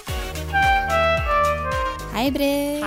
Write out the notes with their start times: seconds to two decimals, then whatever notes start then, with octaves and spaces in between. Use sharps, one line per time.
0.54 G5
0.90 E5
1.27 D5
1.64 C5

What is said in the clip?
Hei, Britt.